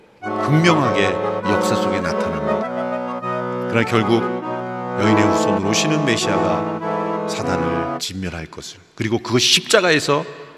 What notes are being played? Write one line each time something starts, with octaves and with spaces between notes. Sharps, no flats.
G#2 F#3 A3 F#5
E5
F#5
G#4
G#2 F#3 A3 F#4
F#4
G#4
G#2 F#3 A3 B4
G#2 F#3 A3 C#5
B4
C#5
D#5
B2 F#3 B3 E5
E5
D#5
C#5
B2 F#3 B3 D#5
B2 F#3 B3 A4
G#4
G#4
B2 F#3 B3 D#4
G#2 E3 A3 E4
G#2 E3 A3
G#2 E3 A3 F#4
F#4
E4
D#4
G#2 E3 A3 E4
C#3 E3 B3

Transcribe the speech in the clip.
극명하게 역사 속에 나타납니다. 그러나 결국 여인의 후손으로 오시는 메시아가 사단을 진멸할 것을 그리고 그것이 십자가에서